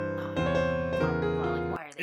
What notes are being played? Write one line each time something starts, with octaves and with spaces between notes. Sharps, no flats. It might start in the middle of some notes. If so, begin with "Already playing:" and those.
Already playing: G2 E3 C5
E2 C3 E3 C5
C#5
C5
C5
E2 C#3 E3 A#4
G#4
F4